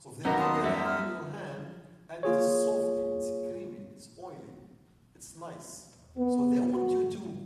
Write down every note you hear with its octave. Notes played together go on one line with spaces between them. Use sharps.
D#2 F#3 B3 C#4 A#4 D#5 F5 A#5
A5 C6 D#6
F#2 G3 B3 E5 F#5
D#6 F6
A#3 F4 G#4 C#5
B3
F#4